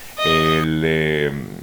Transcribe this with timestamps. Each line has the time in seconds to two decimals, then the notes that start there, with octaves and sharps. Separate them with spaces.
0.18 D#5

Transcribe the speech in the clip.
el eh,